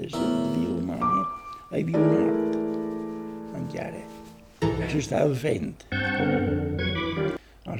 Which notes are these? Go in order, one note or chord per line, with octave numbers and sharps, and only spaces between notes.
E2 A2 A#4 E5
D6
E3 G#3 A3 E4 A#4 D5
C2 G#2 E3 A4 A#5 A#6
G2 C4 F#5 A5 C#6 G6
G2 D3 B3 C4 A#4 F#5
F2 D3
F2 F#3 B4 C#6 G#6
E3 B5 D6
D#3 G3 C#4 F4 G4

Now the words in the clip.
de Vilamània, hi havia un hort, encara. S'estava fent. O